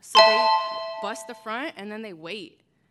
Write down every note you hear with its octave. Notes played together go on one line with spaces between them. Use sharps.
E5 A5 C6